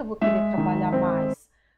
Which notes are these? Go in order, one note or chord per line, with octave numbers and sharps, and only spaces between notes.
G#3 E5
D#3
C4